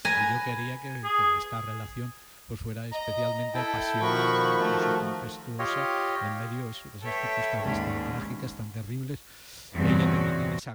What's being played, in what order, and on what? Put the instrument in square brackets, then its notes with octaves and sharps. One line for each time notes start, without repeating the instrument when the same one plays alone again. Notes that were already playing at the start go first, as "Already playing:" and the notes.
[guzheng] B4 G#5 A#5
[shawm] G#4
[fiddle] D#5 [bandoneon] A#5
[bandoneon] E4 G5 [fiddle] A4
[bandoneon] D#3 F3 F#4 [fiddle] B5 C#6
[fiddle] A3
[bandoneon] F4 G4 C#5 D#5
[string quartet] A4 B4 C#5 E5 G5
D#2 G#2 G#3 C#4 D4
[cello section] E2 G2 C#3 C4 F#4